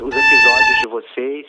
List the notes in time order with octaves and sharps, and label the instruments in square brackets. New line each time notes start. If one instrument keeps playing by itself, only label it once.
[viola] A5